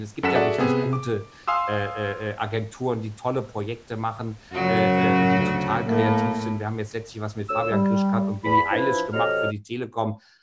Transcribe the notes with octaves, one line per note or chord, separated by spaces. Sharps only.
F#2 A4 F#5 B6 E7
F#4 G#4 A4 D5 E5 F#5
C3 B3 G#4
D6
F5 G#5 C6 D#6 E6
F#2 C#3 F#3 F#4
D2
A2 A#3
D2 C#5 E6
G3
E2 B5
E3 F3 D4 E4
C3 F#3 A4 D#5 F6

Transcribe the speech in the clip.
Es gibt ja richtig gute äh, äh, Agenturen, die tolle Projekte machen, äh, äh, die total kreativ sind. Wir haben jetzt letztlich was mit Fabian Grischkat und Billy Eilish gemacht für die Telekom.